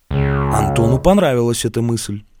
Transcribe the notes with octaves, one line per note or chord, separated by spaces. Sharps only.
C#2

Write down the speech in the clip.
Антону понравилась эта мысль.